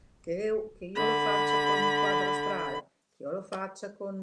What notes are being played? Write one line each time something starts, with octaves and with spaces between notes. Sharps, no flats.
D3 B5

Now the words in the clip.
Che io, che io lo faccia con il quadro astrale, che io lo faccia con